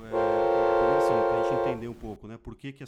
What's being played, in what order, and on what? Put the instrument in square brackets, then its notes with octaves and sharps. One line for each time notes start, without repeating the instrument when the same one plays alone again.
[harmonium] F4 G4 A4 A#4 C5 C#5